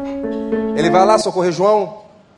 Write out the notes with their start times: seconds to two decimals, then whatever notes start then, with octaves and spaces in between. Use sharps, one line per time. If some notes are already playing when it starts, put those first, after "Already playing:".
Already playing: C#4
0.23 A3
0.52 A3
0.82 F4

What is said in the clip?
Ele vai lá socorrer João.